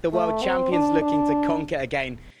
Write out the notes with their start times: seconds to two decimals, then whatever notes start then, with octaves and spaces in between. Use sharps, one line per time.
0.13 A3
0.43 C4
0.72 D4
1.02 D4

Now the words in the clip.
The world champions looking to conquer again.